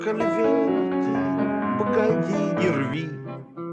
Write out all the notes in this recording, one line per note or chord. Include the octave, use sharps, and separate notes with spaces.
E4
C#4
F#3
C#4
F#2
G#3
G#2
B3
E3
D4
A2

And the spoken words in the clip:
конверте, погоди, не рви,